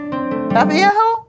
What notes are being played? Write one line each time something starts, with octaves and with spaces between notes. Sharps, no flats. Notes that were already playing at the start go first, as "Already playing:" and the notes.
Already playing: D4
C4
A3
G3